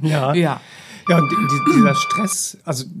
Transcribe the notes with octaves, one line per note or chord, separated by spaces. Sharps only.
D6